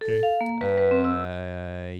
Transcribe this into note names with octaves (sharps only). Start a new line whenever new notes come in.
A4
F5
A#3
B4
B4
C4
E6